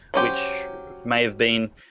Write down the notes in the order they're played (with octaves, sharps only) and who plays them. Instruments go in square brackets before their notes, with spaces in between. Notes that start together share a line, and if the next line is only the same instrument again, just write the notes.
[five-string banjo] F#3 C#4 G4 C5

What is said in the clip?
which may have been,